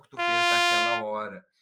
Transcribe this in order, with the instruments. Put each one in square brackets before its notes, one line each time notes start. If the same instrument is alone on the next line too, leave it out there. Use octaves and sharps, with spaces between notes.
[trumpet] F4